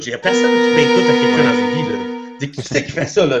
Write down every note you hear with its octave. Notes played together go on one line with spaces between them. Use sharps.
B3 A#4